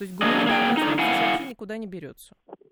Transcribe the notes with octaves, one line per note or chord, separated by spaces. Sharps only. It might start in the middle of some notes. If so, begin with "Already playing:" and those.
F#3 A#3 D4 G#4 D#5
A#3 G#4 G5
D3 D#4
E4 F5 F#5 G#5